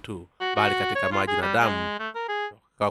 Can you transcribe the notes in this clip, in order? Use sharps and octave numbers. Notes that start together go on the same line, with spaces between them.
F#4
F#4
C#5
F4
G#4
G3
G#3
A3
A#4
G#4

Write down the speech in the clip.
tu bali katika maji na damu. Wa